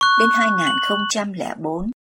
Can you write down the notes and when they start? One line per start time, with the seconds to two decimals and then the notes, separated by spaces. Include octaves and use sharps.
0.01 C#6 F#6
0.67 F#7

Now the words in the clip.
đến 2004